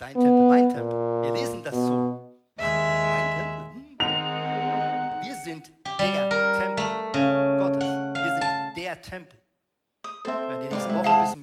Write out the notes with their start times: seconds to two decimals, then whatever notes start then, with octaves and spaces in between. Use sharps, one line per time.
0.16 B3
0.75 A#2
1.72 B2
2.59 D#2 G#3 E5
4.00 D#3 G#3 C4 D#4 F#5 F7
5.85 G4
5.99 G3
6.31 A#4
6.77 A3
7.14 C#3
7.81 F#5
8.15 F5
8.41 A5
10.04 D#6
10.25 C4 A4 C5 E5
10.71 G#2 C3 B4 D5 F5
10.90 G#3 E4
11.04 E4 G#4 F5 F#5 A5